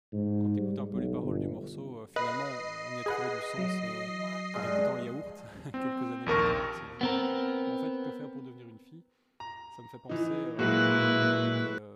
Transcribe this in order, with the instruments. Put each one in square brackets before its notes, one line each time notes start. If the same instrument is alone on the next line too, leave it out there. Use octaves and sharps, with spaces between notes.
[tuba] G#2
G3
B1
G1
[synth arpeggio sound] B4 [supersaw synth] D#5 C7
[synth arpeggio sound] G#4 B4 F#5
[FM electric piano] F#3
[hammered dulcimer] G2 G#3
[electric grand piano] C4
A#1 D#2 A#4 C#6
[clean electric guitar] B3 C4 A#4
[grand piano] A#5
E3 D#4
[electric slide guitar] A#2 [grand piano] F#3 G#3 F#4 [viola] E4 B4